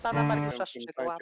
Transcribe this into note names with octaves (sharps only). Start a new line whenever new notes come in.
D3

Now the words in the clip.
Pana Mariusza Szczygła.